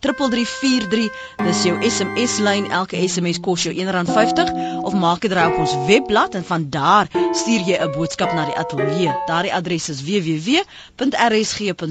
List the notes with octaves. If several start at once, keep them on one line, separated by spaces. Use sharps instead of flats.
C5
G#2 G4 C6
F3
F3 C4 E4 F#5
A#3 F#4 A4
E4 F4 A4
C#5
A4 B4 F5 A#5
G4 G#4 D#5
C#5 A5